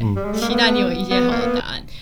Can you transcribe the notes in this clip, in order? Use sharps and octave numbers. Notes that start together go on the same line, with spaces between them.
G3
G#3
A3
A#3
B3
B3
A#3
B3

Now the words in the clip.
嗯嗯期待你有一些好的答案。